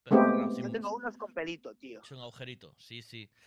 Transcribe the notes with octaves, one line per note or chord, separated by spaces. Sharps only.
G#3 A3 B3 C4 G4